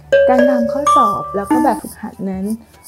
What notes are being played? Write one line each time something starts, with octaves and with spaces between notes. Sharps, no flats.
C#5
D5
D6
D#4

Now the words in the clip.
การทำข้อสอบแล้วก็แบบฝึกหัดนั้น